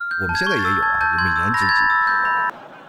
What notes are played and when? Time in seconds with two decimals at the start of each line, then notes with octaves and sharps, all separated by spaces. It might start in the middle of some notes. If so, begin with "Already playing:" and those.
Already playing: F6
0.11 G6
0.29 A5
0.35 G#6
0.47 C#6
0.59 A6
0.65 E6
0.83 A5 G#6
1.01 A5 G6
1.18 C6 G#6
1.36 E6
1.54 B5 A#6
1.62 A6
1.69 B5 G#6
1.77 A6
1.90 E6
2.07 G6
2.25 B5